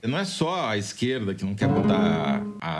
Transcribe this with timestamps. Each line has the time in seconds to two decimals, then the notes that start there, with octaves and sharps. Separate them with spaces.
1.62 C#3
1.69 D3
1.76 G3
1.84 G#3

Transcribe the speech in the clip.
Não é só a esquerda que não quer botar a